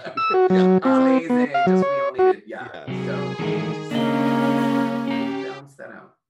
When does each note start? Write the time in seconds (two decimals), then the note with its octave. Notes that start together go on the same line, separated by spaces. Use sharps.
0.17 E6
0.34 F#4
0.50 F#3
0.85 C4
1.30 B3
1.54 F5
1.67 F#3
1.82 C#5
2.19 F#4
2.87 C3 F#3 G#4
3.39 D#3 E3 G#3 A3
3.91 C#3 A#3 C#4 D4 D#5
5.07 C#4 G4 A#5